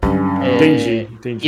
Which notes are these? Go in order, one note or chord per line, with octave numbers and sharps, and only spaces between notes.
G2 D3 F#3 C#4